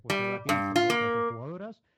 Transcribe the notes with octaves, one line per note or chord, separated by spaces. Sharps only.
G3
G2
F4
A#3